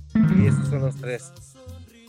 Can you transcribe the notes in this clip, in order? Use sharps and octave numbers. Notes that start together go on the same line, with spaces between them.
A3
D#3
F#3
G#2
C#3